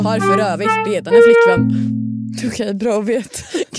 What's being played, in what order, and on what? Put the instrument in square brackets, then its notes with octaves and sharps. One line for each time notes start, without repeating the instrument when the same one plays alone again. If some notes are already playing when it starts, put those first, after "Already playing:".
Already playing: [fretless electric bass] A#2 G3 D4
[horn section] G4
A4
A#4
[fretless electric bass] A#2 A3 C4